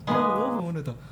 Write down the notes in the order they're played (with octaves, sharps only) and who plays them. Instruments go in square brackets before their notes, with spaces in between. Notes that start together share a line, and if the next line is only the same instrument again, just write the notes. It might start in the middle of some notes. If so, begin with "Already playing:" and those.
[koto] G#3 B3 [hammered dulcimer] A#3 D#4 G#4 B4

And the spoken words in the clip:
Ngopo? Ngopo ngono to?